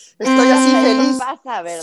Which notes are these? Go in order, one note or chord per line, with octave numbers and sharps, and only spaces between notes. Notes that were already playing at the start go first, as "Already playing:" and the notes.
C4